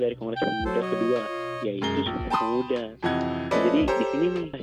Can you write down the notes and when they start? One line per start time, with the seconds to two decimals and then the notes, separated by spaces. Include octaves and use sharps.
0.36 G5
0.65 F#3 A4 C5
0.82 C#5 D#5
1.24 F4
1.82 F#2 G#3 A#5 G7
2.06 A#1
2.30 G5 A5 B5 C6 D#6
3.03 F2 C3 E3 D#5 F#5 G#6
3.51 F3 A3 C#4 B4 D5 D#5
3.87 G4 A4 C5 C#5 A#5